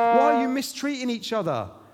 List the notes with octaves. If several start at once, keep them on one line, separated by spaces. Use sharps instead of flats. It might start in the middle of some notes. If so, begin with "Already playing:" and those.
Already playing: A#3